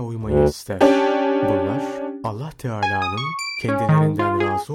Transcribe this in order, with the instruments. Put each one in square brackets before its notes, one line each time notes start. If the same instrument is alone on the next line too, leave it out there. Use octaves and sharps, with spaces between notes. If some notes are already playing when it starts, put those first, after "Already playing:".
[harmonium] D2
[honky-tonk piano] C#4 D4 G4
[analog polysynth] G#5
D#6
C#6
D7
C#4
D#3
F4
G#4